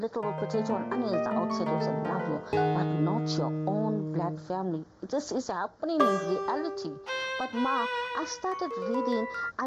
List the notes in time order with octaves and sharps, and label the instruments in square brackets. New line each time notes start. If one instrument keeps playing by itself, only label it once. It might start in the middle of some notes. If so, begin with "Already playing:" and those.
[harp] D#3
C5
A3
A#2
G4
D#5
A3
C#6
D#3
A4
F3
B4
[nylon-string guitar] D#3 [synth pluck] G#4 F#5
[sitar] G4 [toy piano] D5 D6
[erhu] C5
B4
[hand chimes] C#6
A#4
C5
B5
B6
F6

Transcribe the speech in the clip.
little potato and onions, the outsiders will love you, but not your own blood family. This is happening in reality. But Ma, I started reading, I